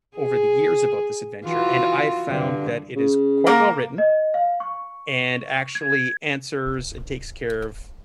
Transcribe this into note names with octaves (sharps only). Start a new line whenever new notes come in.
G#4
E3 F4 F#4
G2 D3
C#3
A#3 A#4 D6
D#5
F5
C#6
G#6